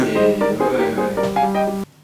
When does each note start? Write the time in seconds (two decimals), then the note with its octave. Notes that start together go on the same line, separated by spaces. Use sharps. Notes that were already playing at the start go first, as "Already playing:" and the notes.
Already playing: D#3
0.15 G3 C5 D#5
0.41 D#3 A#4 D5
0.60 G#4 C5
0.67 D#3
0.79 G4 A#4
0.91 G3
0.98 G#4 C5
1.17 G3 A#4 D5
1.36 F5 G#5
1.42 G3
1.55 D#5 G5
1.67 G3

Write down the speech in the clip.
c'est. Ouais, ouais.